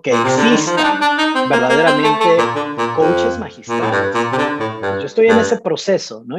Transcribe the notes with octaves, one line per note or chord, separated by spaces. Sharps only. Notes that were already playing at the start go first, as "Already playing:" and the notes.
A#2
C3
D3
D#3
F3
D#4
D4
D4
D#4
C4
A#3
A#3
C4
A3
A3
A#2
D3
A#2
F2
A#2
A2
G2
A#2
C3
D3
A2
G2
G2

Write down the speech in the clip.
Que existan verdaderamente coaches magistrales, yo estoy en ese proceso, ¿no?